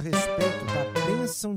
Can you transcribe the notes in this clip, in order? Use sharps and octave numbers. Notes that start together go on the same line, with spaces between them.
G3 D5
G#2 C#5
G#2 C5
E3 B4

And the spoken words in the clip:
respeito da bênção